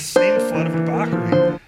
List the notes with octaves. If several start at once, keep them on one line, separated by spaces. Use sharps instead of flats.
D4 C5
A#3
E3
E3
A#3
F3
D3 C5